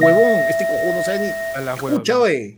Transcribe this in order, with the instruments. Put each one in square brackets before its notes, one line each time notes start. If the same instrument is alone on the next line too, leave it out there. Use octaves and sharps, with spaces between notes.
[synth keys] E5 A#6